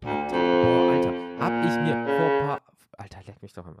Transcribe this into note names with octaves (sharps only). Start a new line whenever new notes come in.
D2
F2
A#2
C#3